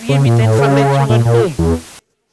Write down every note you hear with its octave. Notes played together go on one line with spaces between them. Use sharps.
C#3
A#2
A2
C#3
A#2
A#2
E2